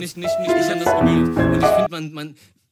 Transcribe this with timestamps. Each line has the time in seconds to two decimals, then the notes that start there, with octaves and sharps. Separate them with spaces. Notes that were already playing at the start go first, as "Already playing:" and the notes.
0.24 E5
0.47 E4 F4
0.86 B4 C#5 E5 F#5 A5
1.01 E2 B3
1.36 A#1 E2 C#4 C5 G#6
1.63 G#4 D#5 E5 F#5 D6